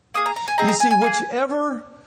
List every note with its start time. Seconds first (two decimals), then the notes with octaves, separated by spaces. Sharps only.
0.14 A#3 G#4 D#6
0.26 A#5
0.36 A#5
0.48 G#5
0.58 C4 D#4 G#4 A#5
0.68 A#5
0.80 G#5
0.91 G#5
1.01 A#3 D#4 G#4